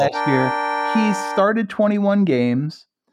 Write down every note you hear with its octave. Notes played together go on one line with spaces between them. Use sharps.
D4 A#4 G5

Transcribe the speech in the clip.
last year. He started 21 games.